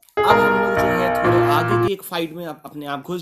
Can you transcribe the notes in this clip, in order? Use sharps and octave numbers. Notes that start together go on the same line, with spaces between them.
G#4
B1 A#4
B1
A#2
A#2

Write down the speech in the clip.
अब हम लोग जो है थोड़े आगे की एक फाइट में अप- अपने आप घुस